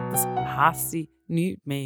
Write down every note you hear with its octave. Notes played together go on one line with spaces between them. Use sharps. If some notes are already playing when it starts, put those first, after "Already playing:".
Already playing: B2 F#3
G5
C2 F#5